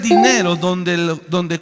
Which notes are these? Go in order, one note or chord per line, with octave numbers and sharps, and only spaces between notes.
F4
G5
F#4